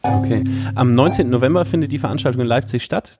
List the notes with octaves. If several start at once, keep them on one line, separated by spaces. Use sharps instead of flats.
G#2 C#3 C4 D5 F#5 G#5
G5